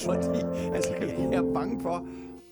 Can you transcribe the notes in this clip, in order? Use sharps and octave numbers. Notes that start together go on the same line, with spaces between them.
F2 F3 A3 C5
D5
C5
D5
C5
A4
C5
D5
D5
D2 C3 F3 A3 C5
A4